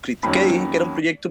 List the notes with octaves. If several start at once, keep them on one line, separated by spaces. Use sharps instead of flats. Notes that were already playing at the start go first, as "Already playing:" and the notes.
F2 D#3 F#3 A#3 C#4 B5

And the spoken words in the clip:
critiqué, dije que era un proyecto